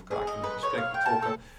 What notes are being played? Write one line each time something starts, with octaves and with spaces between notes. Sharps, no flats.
G#4
D#5
B4
C#5
F5
G5
A5
A4